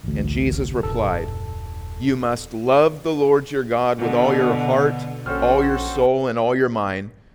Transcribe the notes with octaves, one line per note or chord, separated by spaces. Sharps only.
A1 D2
C3 C4
D#1 F#2 A4
B2 D3
A#1 C#4 F#4 A4 C5 G5 F6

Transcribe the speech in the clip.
And Jesus replied, You must love the Lord your God with all your heart, all your soul, and all your mind.